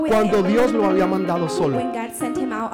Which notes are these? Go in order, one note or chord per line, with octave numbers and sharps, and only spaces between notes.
F4
C4
C#4
D#4
C#4
D#4
C#4
D#4
C#4
D#4
C#4
C4
C4
G#4
F#4
F4
D#4
F#4